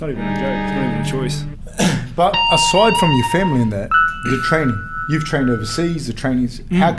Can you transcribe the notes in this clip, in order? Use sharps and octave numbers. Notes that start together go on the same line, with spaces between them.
D3 G3 D#4 G#4
A#5
E6 F#6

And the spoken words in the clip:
not even a joke. It's not even a choice. But aside from your family and that, the training you've trained overseas. The training is how Mm.